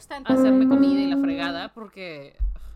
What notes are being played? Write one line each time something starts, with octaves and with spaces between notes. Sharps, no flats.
C4
C#4